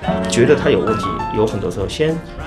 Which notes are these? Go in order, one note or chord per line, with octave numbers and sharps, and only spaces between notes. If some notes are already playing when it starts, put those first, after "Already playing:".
F#5
F#2 F#3 A3 C#4 E5
E6
C#6
A5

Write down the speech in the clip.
觉得它有问题，有很多时候先